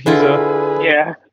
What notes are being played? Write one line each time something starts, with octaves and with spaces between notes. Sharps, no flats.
D3 E4 F4 G#4 B4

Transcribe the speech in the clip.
He's a Yeah.